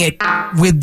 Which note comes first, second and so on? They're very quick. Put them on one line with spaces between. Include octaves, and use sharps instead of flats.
G#3 F3 D#3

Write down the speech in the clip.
it with